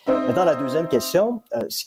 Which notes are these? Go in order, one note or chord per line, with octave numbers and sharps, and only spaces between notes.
C4 D#4 E5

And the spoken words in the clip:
Maintenant, la deuxième question, euh, ce,